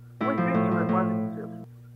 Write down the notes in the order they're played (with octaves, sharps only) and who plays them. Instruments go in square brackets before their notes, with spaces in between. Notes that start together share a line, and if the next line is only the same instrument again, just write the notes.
[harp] A2 E4
F3
A2
F3
A2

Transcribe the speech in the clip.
O impeachment é quase impossível.